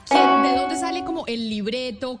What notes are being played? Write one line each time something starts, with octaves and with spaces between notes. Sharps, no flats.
C#4 F#4